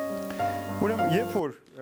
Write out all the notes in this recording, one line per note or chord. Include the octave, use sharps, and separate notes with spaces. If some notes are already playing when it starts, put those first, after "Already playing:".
Already playing: C#4 D#5
G3
G2 F5
G2
F3 F5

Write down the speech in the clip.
Ուրեմն, երբ որ